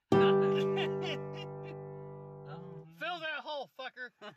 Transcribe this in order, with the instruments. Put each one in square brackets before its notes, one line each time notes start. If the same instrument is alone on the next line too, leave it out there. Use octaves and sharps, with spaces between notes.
[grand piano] G1 G3 [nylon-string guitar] G4